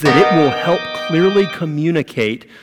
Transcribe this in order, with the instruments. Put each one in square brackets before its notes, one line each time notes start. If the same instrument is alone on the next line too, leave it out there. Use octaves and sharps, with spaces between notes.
[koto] B3 [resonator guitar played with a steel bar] D#4 A#4 [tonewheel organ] D#5 G5 D6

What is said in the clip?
that it will help clearly communicate